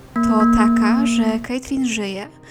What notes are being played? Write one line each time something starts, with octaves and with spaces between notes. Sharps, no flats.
A#3
A#3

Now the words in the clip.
to taka, że Caitlin żyje,